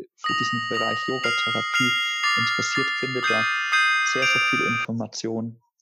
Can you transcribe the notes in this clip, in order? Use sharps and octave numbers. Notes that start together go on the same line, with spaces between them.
D#6 A#6 F7
D#6 A#6 F7
F6 C7 F7
F6 C7 F7
D6 A6 C7 F7
D6 A6 C7 F7
D#6 G6 C7 D#7
D#6 G6 C7 D#7
G6 D7 F7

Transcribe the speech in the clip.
für diesen Bereich Yogatherapie interessiert, findet da sehr, sehr viel Information